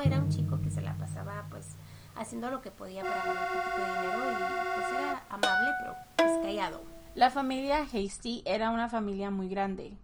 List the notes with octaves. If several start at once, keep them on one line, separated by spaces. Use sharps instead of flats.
G2 D3 D#3
F#4 F5
F#5
E4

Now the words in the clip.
Era un chico que se la pasaba pues haciendo lo que podía para agarrar poquito dinero y pues era amable, pero pues callado. La familia Hasty era una familia muy grande.